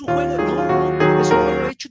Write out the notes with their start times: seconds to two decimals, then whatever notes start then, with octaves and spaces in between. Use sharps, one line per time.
0.07 D#2 F4
0.39 D#3 F#3 G#4
0.58 F4
0.69 D#2 F#4
1.00 D#3 F#3 G#4
1.31 D#2 A#4